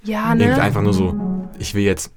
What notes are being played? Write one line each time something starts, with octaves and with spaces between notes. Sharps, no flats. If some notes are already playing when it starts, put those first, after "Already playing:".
E3
D3
B2
D3
G#3
F#3
G#3
G#3
F#3